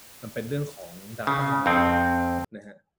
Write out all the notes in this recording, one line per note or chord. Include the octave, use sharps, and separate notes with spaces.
C#3
F2 C4